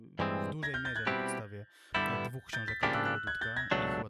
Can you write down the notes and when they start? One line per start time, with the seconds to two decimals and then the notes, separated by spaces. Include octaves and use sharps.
0.19 G2 E3 G#3 C4
0.63 G#6 A#6
0.74 F6 G6
0.85 G6 A6
0.96 F#6 G#6
1.07 B2 G3 C4 E4 G4
1.95 G2 D3 G3 B3 E4 G6 A6
2.53 G6 A6
2.68 A6 B6
2.83 C#3 F3 A#3 D4 G4 A6 B6
2.94 E6 F#6
3.05 E6 F#6
3.27 F#6 G#6
3.41 G6 A6
3.56 G#6 A#6
3.71 C#2 B2 F#3 A3 D4